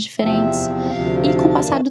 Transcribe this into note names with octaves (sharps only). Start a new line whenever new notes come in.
E2 C3 F3 C4 E5
D2 C3 F3 F5
F5
A5
A5
E3 A#3 D4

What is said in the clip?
diferentes diferentes. E com o passar do